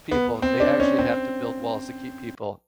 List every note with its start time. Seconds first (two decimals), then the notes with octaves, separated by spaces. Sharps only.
0.11 B3
0.42 C4
0.60 D4
0.80 C#4
0.98 C4